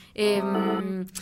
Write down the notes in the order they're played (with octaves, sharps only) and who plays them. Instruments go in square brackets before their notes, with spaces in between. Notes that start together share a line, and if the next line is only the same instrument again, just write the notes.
[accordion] C3
[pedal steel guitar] G#3 D#6
[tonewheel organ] E4 A4 F#5